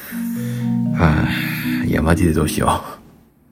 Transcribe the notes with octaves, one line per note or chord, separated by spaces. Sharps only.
F#3 A#3
B2
F#3 A#3
D#3
F#3 B3 D#4
D#3
F#3 B3 D#4
G#3
B3 D#4 F#4
G#3